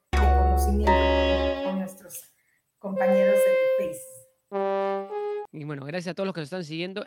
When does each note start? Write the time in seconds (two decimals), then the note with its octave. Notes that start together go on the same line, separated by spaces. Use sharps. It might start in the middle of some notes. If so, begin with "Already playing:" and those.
0.13 C#2 F#4 F#5
0.87 C#4 F#4 D#5 A#5
2.98 C5
4.52 G3
5.10 G#4